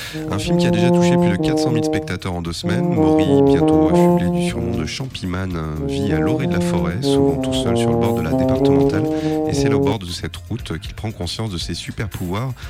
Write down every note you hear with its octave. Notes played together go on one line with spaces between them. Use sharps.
D#3
F3
F3
D#3
D#3
F3
D#3
C#3
D#3
F3
F3
A#2
C#3
D#3
F3
C#3
C3
A#2
C3
C#3
D#3
D#3
C#3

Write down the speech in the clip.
Un film qui a déjà touché plus de 400 000 spectateurs en deux semaines. Maury, bientôt affublé du surnom de Champiman, euh, vit à l'orée de la forêt, souvent tout seul sur le bord de la départementale. Et c'est là au bord de cette route qu'il prend conscience de ses super pouvoirs